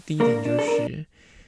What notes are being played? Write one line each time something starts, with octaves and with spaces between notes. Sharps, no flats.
A#3 D4 A#4
D4
A4
A#4
D4